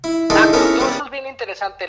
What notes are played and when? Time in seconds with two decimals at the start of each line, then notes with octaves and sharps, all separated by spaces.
0.04 E4
0.30 D#3 G#3 D4 E4 A4
0.53 B3 C#4 E4 A4 A#4
0.80 G3 B3